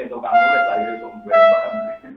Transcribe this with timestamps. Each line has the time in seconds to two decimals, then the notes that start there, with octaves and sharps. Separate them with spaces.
0.32 F5
1.32 E5